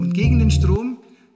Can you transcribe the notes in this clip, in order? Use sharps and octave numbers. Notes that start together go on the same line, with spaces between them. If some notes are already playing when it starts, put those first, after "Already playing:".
Already playing: F3
D#2 C#3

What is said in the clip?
Und gegen den Strom,